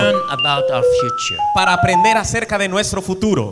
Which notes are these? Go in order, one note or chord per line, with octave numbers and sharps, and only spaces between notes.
C5
D6
F7
C5
B4
E6
F7
G#5
F6
F5
A5